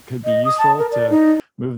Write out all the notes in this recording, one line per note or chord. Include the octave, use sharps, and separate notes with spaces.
D#5
D#6
A5
A#4
D5
D#4